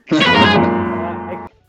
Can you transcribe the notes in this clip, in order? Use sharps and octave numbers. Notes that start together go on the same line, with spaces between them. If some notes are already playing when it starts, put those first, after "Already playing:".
C#5
F2 B4
G#2 A#4
F#2
G#4
A#2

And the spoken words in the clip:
Mas é